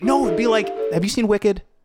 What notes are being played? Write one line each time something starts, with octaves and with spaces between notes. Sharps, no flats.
F4 G4 E5
D#4 G#4 A4 D#5 E5
D4 G4
F5
A4 C#5